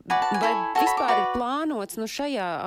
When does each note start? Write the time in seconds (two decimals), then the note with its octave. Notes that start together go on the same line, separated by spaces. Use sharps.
0.10 F#4 B4 D5 G#5
0.22 A5
0.34 G#5
0.43 E4 A4 C#5
0.75 F#4 A4 C#5 A5
0.87 B5
0.97 D6
1.08 F#4 B4 D5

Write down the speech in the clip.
vai vispār ir plānots, nu, šajā